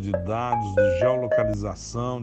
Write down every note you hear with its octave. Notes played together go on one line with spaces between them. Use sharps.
D5
G#5
C5
D#5
D#5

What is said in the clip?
de dados, de geolocalização,